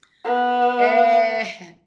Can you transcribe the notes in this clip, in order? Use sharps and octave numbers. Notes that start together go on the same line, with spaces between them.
B3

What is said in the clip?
É,